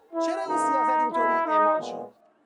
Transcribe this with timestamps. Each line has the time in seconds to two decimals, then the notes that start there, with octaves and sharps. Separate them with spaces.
0.14 E4
0.46 C#3 E3 A#3 D#4
1.13 B2 G#3 B3 E4
1.46 D#4
1.79 A#2 G#3 B3